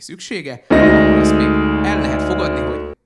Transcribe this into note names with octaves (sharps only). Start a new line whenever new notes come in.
D2 G#3 D#4 D#5 A#6